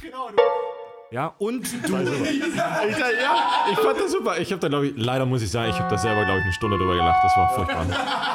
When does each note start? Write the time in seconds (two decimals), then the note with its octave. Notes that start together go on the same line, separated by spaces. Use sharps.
0.38 A#4 B4 C#5 F5 A5 D6
3.11 A6
3.29 A#5
3.44 B5
3.57 A#5
3.77 A4
5.64 F3 F#4
6.07 A5
6.63 F4 C#6
7.00 F#5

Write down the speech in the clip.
Genau, du ja, und du. ich, ja, ich fand das super. Ich habe da, glaube ich, leider muss ich sagen, ich habe da selber, glaube ich, eine Stunde drüber gelacht. Das war furchtbar.